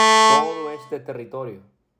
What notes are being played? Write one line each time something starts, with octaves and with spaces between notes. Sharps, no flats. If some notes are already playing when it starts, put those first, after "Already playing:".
Already playing: A3